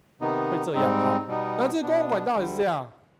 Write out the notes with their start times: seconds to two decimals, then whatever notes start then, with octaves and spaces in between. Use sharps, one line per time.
0.20 C3 D#3 B3 D#4
0.73 G#2 G3 C4 D#4
1.28 B2 G3 B3 D#4
1.82 B2 B3 D4
2.34 D2 D3 G3